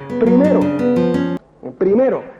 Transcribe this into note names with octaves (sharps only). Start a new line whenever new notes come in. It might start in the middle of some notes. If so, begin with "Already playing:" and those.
Already playing: C#3
B3
F#3
D4
C#3
B3
F3
C#4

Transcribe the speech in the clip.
Primero, primero,